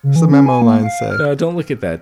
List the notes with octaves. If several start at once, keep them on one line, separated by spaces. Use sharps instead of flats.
C#3
E3
C#4
G#5
A#3
F5
F5
F6